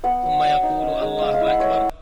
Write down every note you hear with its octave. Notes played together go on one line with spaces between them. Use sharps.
B3 F#5
F#3
F#3
D#4
C#4
G#3
G#3 F5
F5
E4
F#5
A3 C#5